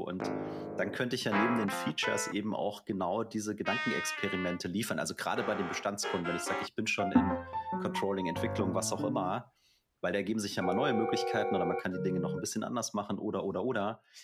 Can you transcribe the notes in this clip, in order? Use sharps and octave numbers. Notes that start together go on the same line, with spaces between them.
G#1 F2
E3 A#3 C4 C#4 E4 G#4
F3 C4
A4 B4 E5
D#4
D4
D2 C3 G#3 A#3 B3
D3 F#3 G3 A3 G#4 A#4
C#3 D4 E4 F4
G#2 G3 C#4
F5
F2
C5
A5
F#3
A#5
G1
A2
D3
F#4 A#4 B4 F#5 G5
D3 F#3 A#4